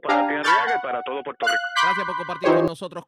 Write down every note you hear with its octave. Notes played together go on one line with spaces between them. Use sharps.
D4 G4 F5 G#5 A#5
A5 B5 C#6 F6 G6 A6
F#5
F5 F#6
B5 C6 D6 F#6 G6 B6
E3 D#4 F4 G4 C5 C#5